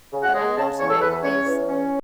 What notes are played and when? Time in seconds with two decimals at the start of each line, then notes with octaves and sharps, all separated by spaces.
0.12 C#3
0.23 F#5
0.34 G#3
0.56 C#3 A5
0.78 E2 C#5
0.90 A4
1.01 E2 B4
1.23 C#4 C#5
1.45 E2
1.68 C#4